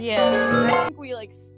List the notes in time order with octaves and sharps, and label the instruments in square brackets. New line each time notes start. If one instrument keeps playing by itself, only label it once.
[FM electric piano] A#3 [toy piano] C5 [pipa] D5
[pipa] D3 A3 D4 [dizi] G#4
[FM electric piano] A#2 D#3 [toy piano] A#4 B4 E6
[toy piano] B4 [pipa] F5 A5 C6 [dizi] F#5 [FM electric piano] C#7